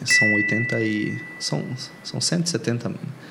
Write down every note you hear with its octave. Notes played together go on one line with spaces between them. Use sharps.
B6 E7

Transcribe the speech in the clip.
são 80 e... São, são 170...